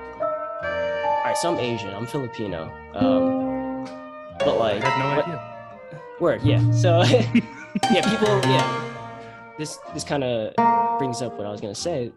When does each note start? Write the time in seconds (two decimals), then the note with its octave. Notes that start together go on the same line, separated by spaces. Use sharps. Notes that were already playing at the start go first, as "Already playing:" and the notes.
0.20 D#5 E5 E6
0.63 D5 G6
1.03 G#5 A5
3.01 C4
4.40 C#3 G3 A3 C#5
4.81 F5 A#5 B5 E6
6.44 A#2 D4
7.83 G5
8.03 C#4
8.26 C3
8.43 C3
8.59 A#3
10.58 A#3